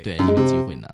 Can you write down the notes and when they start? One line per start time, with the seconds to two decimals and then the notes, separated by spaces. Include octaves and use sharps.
0.19 F#2
0.28 G#3
0.37 C3